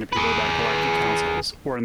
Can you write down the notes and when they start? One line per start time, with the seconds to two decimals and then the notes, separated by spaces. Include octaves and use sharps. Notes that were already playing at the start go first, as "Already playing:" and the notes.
0.13 G#4 B4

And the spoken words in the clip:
to people about galactic councils, or in